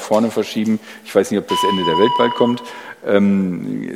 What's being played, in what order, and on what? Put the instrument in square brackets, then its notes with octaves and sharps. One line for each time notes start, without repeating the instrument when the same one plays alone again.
[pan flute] B5